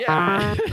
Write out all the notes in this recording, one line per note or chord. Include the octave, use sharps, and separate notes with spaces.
D#3
F3
G3
G#3